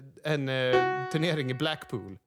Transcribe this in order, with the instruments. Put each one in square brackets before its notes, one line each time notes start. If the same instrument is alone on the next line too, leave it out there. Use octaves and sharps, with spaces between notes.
[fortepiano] F#4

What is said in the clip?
en, en turnering i Blackpool.